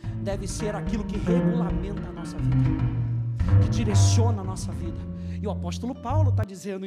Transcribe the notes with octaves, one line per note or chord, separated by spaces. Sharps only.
A2
D3
D3
D#3
G3
D#3
F3
D#3
D#3
F3
D#3
D3
C3
C3
D#3
A#2
F2
G2
A2
A2
F2
G2
A2
G2
F2
F2
G2